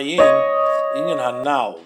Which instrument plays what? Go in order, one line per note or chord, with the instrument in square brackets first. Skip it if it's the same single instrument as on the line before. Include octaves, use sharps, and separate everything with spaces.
[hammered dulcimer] C#5 D#5 C#6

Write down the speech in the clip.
in inyan hanal